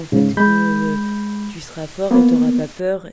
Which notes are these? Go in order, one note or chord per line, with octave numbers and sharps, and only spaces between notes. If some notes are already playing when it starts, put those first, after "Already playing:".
G#2 C#3
G#3 B5 G6
A#3 B3